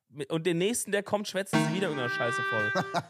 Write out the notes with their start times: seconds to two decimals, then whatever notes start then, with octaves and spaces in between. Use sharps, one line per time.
1.53 D#3 A3 D#4
1.93 G4